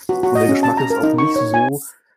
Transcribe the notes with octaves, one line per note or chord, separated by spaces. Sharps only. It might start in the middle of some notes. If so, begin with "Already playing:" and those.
F#4
F#4
D#5
C#4
A5
A#5
A#4
D#4
C#6
C#5
G#5